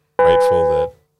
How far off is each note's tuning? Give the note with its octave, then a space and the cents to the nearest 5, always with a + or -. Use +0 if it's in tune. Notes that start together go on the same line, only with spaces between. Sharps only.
B4 +25 G#5 -25